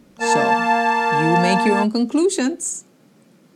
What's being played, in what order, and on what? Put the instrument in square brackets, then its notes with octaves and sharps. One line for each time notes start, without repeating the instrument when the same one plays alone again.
[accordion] A#3 A5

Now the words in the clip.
So you make your own conclusions.